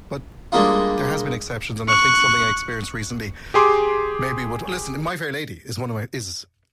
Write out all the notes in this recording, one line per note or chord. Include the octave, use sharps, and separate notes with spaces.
G3 G#3 A#3 D4 D#4 F4
C#6 F#6
G4 G#4 C6 D6